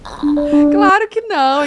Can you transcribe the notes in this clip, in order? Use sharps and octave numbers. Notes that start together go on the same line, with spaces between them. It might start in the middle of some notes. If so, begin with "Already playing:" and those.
D4
D5
D4
D4